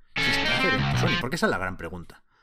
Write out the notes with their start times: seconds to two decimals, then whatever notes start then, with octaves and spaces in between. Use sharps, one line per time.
0.18 C#4 A4
0.45 A#3 D#4
0.60 C4
0.78 C#2
0.94 B1
1.07 F3